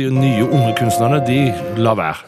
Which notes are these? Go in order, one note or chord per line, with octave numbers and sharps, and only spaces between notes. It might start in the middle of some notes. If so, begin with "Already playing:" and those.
F3 C#5
F#2
F5
F3
F#2
F3
F3
F3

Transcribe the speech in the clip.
de nye unge kunstnerne de lar være.